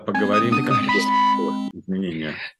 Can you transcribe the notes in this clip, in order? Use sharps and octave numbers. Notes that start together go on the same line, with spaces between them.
G#3 C4 G#5
B3
G#3 C4 D#6
B3 D4 D#6
G#3 C4 D#6
B5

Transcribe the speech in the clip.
поговорим о изменениях